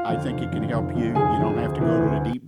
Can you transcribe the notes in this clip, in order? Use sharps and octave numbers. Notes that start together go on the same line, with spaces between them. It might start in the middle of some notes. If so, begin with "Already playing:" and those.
Already playing: F4 F5
F2 D3
F1
F2 D3
F1
F2 D3
F1 G#4 G#5
F2 D3
D2
C3 E3
D2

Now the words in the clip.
I think it can help you. You don't have to go to a deep